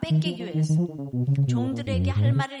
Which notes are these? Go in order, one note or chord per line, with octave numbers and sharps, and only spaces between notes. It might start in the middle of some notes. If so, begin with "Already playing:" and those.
D#3
F3
F3
D#3
D#3
F3
D#3
C#3
B2
C#3
C#3
B2
A#2
A#2
G#2
F2
F#2
G#2
A#2
C#3